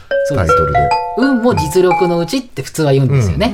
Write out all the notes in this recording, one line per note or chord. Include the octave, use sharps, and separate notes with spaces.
C#5
B4
F5
A5
C5
A5
G#5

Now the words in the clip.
タイトルで。運も実力のうちって普通は言うんですよね。